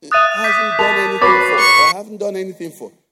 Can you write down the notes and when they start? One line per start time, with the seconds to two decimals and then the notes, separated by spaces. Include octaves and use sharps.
0.11 E5 D#6 F#6 A6 D#7
0.44 D6 G6 B6
0.79 A#4 A5 A6 F7
1.22 F#4 B4 C#5 D6 A6 A#6 C7
1.59 C#6